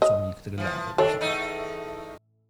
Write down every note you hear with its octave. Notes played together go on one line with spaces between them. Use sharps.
D#5
E3 F3
D#3 D4 A4 C#5
E2 A3 D#4